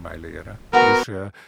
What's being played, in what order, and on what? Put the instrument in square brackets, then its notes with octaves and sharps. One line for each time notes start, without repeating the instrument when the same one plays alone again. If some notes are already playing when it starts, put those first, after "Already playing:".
[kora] B3 F#4 [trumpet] A#4